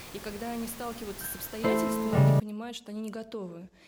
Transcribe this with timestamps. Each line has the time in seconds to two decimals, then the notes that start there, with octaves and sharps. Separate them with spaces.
1.21 G6 G#6
1.64 A3 E4 C5
2.12 C#3 G3 G#3